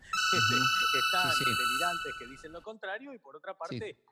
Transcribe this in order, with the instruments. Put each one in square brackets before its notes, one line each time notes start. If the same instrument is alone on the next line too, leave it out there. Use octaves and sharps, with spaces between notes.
[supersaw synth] E6 F#6